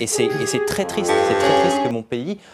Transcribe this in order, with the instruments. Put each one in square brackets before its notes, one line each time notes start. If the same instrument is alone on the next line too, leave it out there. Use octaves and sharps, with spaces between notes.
[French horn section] G4 G#4
F2
[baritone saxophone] G2
[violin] C#4 G#4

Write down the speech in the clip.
et c'est et c'est très triste. C'est très triste que mon pays